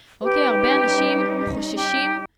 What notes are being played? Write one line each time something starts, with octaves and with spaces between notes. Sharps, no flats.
G3 C#4 D#4 G4 B4
G4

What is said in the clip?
אוקיי? הרבה אנשים חוששים